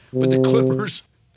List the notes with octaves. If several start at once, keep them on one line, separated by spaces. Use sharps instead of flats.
C3